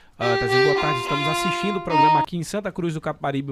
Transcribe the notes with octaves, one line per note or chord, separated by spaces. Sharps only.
G4
G4
F4
F4
D#4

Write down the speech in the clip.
ah, tá dizendo boa tarde. Estamos assistindo o programa aqui em Santa Cruz do Caparibe.